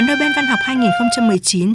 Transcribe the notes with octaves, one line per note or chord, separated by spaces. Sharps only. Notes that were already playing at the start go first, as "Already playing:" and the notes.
Already playing: G5
F5